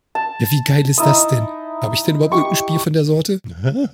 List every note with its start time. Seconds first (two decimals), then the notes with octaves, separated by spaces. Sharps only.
0.15 A5
0.98 D#4 E4 D#6
2.32 G4 C#6